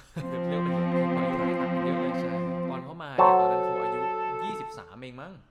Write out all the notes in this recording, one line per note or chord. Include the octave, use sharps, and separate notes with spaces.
F3 C4
F#3 A4 C5 A5